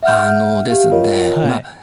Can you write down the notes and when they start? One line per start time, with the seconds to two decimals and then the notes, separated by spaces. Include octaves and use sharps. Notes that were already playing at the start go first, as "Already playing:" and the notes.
0.03 E5 F#5 F6 G6
0.69 G4 F5
0.91 F4 A#4 C#5 D#5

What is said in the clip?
あのですね、まあ